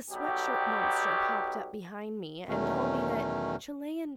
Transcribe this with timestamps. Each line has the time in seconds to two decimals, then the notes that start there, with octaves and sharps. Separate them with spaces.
0.11 B1 B2 F#3 G3 G4
2.48 E2 B2 D#3 F#3 A3 C#4